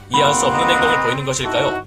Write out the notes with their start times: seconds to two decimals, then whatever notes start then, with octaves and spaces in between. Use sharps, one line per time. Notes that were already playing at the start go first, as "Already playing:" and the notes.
0.14 G1 A#3 C4 F#5 B5
0.54 B4 D#5 A#5
1.44 D#4 E4 F#4 A4